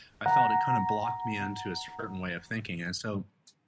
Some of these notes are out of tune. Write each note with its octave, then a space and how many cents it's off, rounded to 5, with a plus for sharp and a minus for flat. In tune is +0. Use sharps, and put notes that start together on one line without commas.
F#5 +0 A#5 +0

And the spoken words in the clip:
I felt it kind of blocked me into a certain way of thinking. And so